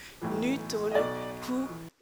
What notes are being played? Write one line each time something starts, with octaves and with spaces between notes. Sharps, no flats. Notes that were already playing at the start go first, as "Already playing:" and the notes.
B1 A2 E3
D#5
B1 B2 D5
E3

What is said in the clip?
Nu tonen hoe,